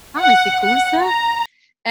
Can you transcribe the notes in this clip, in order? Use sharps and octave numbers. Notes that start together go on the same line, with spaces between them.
F#5
F#5
A#5